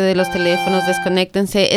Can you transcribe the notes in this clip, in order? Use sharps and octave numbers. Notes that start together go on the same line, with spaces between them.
F3 G5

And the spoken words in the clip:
de los teléfonos, desconéctense.